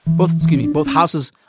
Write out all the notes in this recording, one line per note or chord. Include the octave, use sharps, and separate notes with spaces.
E3
E3
C#4
D4
D4
C#4